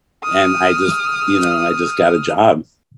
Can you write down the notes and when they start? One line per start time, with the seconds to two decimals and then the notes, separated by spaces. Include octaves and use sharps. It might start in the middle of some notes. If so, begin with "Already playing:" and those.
0.24 D#6 F6